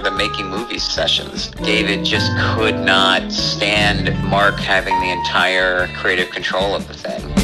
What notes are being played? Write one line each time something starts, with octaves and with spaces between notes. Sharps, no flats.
G#4
F3 D#4 B4 C#5
G2 A#2 B3 C5 A5 G6
B3 D4 E4 B4 E5
G#3
D#3 E4 C#5
G1 C#3 F3 G3
A#5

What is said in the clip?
the making movies sessions. David just could not stand Mark having the entire creative control of the thing.